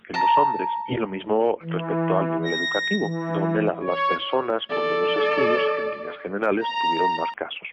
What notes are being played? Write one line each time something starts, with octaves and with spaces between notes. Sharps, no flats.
A5 A#5
E3
A#6
E3
C#5
A4 D5
A#5